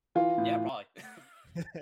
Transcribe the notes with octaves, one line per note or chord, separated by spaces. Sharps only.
E3 F4
A2